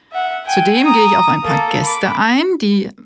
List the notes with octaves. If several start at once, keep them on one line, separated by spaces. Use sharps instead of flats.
E5 F#5
G5 G#5
A#5 D#6
A#3 A4
B5 D6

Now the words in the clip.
Zudem gehe ich auf ein paar Gäste ein, die